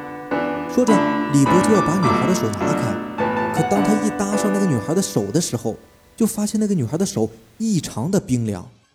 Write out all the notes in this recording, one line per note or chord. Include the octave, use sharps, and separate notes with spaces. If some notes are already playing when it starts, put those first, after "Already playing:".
Already playing: D3 B3 D4 F#5
E3 B3 D4
D3 A3 D4 B5
A2 E3 B3 D4 B5
D6
B2 F#3 A3 D6
B2 F#3 A3 D4
A2 E3 B3 A5
A5
F#5
D3 B3 D4 F#5
E3 B3 D4